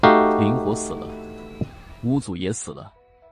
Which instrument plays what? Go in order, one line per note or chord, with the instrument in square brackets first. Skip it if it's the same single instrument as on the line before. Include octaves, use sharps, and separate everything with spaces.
[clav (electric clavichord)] A3 D#4 F#4 G4 F5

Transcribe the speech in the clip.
灵火死了，巫祖也死了，